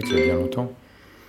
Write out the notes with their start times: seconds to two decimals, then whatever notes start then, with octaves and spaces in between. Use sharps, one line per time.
0.03 B3
0.10 G4
0.17 C5